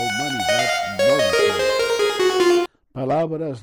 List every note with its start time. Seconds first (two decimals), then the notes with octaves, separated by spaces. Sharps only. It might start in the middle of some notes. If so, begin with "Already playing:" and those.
Already playing: F#5
0.39 F#5
0.49 D#5
0.59 F5
0.99 C#5
1.19 D#5
1.33 A#4
1.39 G#4
1.59 C5
1.79 A#4
1.99 G#4
2.20 F#4
2.40 F4